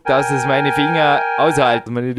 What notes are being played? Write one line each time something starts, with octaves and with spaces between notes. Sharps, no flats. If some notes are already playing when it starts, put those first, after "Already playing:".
A#4 G5 G#5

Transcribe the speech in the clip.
dass es meine Finger aushalten, man nicht